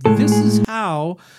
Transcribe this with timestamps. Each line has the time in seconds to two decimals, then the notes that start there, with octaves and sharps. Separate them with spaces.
0.06 A2 G#3 A4
0.32 G#4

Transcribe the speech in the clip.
This is how